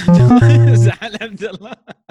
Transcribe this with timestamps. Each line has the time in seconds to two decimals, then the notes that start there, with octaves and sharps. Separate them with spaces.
0.08 F3
0.19 B2
0.30 B3
0.41 A#2